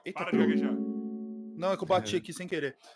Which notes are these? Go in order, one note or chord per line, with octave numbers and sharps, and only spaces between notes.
G#3 A3 C#4 F#4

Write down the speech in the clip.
Eita, Para de gaguejar. Não, é que eu bati aqui sem querer.